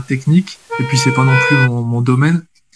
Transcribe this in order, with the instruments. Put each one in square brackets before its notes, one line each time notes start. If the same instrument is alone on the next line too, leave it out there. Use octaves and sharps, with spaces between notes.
[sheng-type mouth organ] A#4
[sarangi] B4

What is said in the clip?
technique, et puis c'est pas non plus mon, mon domaine.